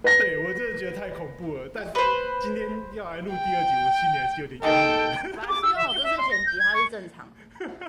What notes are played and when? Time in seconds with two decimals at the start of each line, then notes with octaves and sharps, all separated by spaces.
0.04 B4 A#6
1.95 B4 C5
3.32 G5
4.62 D#3 G#3 A#3 G4 A4 G5
5.49 D6
5.62 E6
5.75 E5
5.88 G7
6.03 E5
6.18 C6
6.31 A#6
6.46 G6
6.59 G#6
6.74 C#6